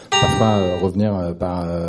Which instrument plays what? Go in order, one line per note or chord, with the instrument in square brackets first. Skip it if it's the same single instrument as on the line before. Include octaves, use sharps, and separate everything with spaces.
[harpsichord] G4 A#5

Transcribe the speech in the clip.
parfois euh, revenir par,